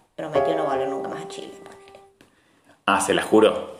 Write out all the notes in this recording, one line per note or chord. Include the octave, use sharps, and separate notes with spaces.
G4 G#4 C#5 E5 F5
G4